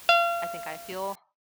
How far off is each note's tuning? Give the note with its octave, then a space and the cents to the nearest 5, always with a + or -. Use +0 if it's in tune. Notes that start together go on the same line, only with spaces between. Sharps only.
F5 -35